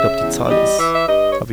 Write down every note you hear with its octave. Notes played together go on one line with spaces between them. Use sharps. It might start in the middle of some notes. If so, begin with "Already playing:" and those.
Already playing: C#3 E5
E2
D5
G3 D#5
E3 E5
E5
G2 D#5
C#5